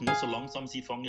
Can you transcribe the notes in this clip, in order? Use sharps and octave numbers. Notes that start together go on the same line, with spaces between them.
G#4 F5